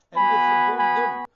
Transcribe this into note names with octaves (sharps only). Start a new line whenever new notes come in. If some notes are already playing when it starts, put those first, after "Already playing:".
B3 F#4 G#5 B5
G#5 B5